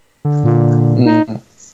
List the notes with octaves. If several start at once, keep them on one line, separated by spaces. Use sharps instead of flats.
D3
A#2
D#4